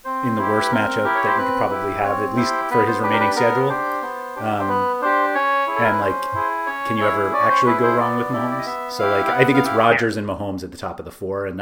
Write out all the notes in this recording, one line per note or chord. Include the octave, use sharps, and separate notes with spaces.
C4 C5
E4 G4
B4
C4 A#4
E4 G4
C#5
C5
C4 B4
E4 G4
C4 C#5
E4 G4 C5
B3 B4
C5
D4 G4 B4
A#4
B4
B3 A#4
D4 G4 C5
B3
D4 G4
C5
B3 B4
D4 G4 C5
C#4 C#5
E4 G#4
A4
A#4
B4
C#4 C5
E4 G#4
C#4 C#5
E4 G#4
C#4 D5
C5
E4 G#4 B4
C5
B3 D5
E4 G4
D5
D#5
B3 E5
E4 G4 F5
F5
B3 F#5
F5
E4 G4 F5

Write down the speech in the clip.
in the worst matchup that you could probably have, at least for his remaining schedule. Um, and like, can you ever actually go wrong with Mahomes? So like, I think it's Rodgers and Mahomes at the top of the four, and